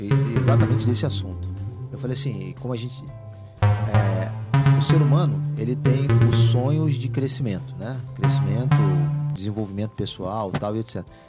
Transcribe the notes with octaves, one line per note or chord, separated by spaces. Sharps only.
C#3
C3
A#2
A2
G#2
G2
F#2
F2
F#2
G2
B2
C3
C#3
C3
C#3
A2
G#2
G2
G#2
A2
A2
C#3
C#3
D3
D3
C#3
B2
A#2
A#2
A#2
C3
C#3
D#3
D3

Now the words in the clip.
exatamente desse assunto. Eu falei assim, como a gente... É, o ser humano ele tem os sonhos de crescimento, né? Crescimento, desenvolvimento pessoal, tal e etc.